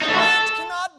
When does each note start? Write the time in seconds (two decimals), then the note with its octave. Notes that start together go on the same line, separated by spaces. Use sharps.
0.02 D#4
0.07 A3
0.13 F#4
0.19 A4